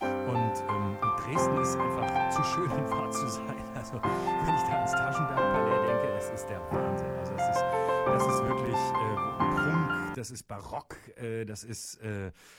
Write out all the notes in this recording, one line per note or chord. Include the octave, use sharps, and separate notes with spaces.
G2 G3 C4 G5
A5
C6
D6
F2 C3 G3 C4 C6
D6
C6
G5
G5
A5
D6
D6
A2 A3 C4
C6
D6
C2 C3 F3 C6
A5
A5
F5
F6
D6
G2 G3 C4 C5
A4
C5
D5
F2 C3 G3 C4
F5
C5
A4
C5
D2 C3 G3 C4 D6
C6
D6
C6
A5
C6
D6
F2 D3 G3 C6
F6
C6
F6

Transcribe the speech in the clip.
Und ähm, Dresden ist einfach zu schön, um wahr zu sein. Also wenn ich da ans Taschenbergpalais Ballet denke, es ist der Wahnsinn. Also es ist, das ist wirklich äh, Prunk, das ist Barock, äh, das ist äh,